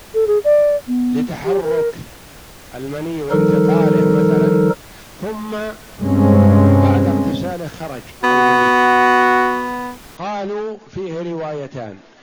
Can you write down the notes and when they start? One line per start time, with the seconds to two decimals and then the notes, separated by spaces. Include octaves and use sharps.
0.14 A4
0.27 G#4
0.44 D5
0.87 B3
1.45 G4
1.64 A#4
3.31 D#3 F3 G3 D#4 A4 A#4
6.00 G2 C3 G#3 C4 C#4
8.23 B3 F#4